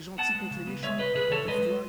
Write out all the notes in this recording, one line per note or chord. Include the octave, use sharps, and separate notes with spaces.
B3 F#5 A5
G#3
C#3
B3
G#3 C#5 E5
C#3 B4 D#5
C#3 G#4 B4
E3 A4 C#5
G#3 B4 D#5
G#3